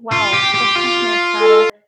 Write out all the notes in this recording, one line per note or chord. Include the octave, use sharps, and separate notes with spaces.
F4
G4
G4
F4
A4